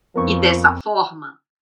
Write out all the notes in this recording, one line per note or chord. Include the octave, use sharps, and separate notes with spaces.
F2 F3 B3 A#4 C#6